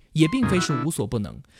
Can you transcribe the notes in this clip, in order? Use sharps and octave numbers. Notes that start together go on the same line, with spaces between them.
C6
F2 A#2 C#3 D#4 G#4
E4 F#4
D3 E4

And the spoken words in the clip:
也并非是无所不能，